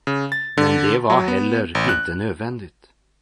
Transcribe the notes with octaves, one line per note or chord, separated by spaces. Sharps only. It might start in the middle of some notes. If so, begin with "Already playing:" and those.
C#3
A6
D3
F#3
B3
A1
F#6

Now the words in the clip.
Men det var heller inte nödvändigt.